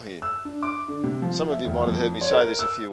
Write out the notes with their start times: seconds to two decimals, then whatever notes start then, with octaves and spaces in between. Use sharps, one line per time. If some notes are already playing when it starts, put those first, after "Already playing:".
0.22 E6
0.45 D4
0.63 D6
0.88 D3
1.03 C3
1.22 F3
1.50 E5
1.65 E1
1.87 F2
2.21 C#5
2.33 A#4
2.59 E6